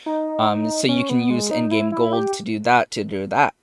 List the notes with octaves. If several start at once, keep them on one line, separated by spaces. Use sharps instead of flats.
D#4
C#4
B3
G#3
D#4
E4
E4
G4